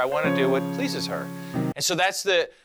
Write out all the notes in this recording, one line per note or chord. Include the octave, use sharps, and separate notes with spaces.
C5
C#3 F3 C#5
C3 D#3 F#3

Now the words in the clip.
I want to do what pleases her. And so that's the